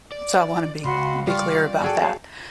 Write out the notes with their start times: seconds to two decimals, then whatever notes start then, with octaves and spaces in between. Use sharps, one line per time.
0.12 D5
0.84 C#2 F#4 B5 C6
1.27 G3 F4 D5 C#6 D6 F6
1.82 F#4 G#4 A4 F#5 G5
1.99 C#5 F5 F#5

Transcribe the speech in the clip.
so I want to be be clear about that.